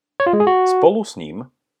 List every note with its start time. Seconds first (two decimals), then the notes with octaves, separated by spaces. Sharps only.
0.20 C#5
0.26 F4
0.33 G#3
0.40 G#4
0.47 F#4